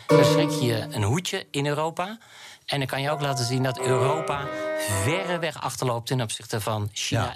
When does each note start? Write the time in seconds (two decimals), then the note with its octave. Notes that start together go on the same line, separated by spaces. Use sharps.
0.09 D#3 D4 A#4 B4 D5 C#6
3.07 B4 F5
3.78 C3 G3 C#5 F#5
3.99 C5 D#5
4.45 D#4 C5
4.90 E3 C#4 E4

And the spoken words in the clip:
Daar schrik je een hoedje in Europa. En dan kan je ook laten zien dat Europa verreweg achterloopt ten opzichte van China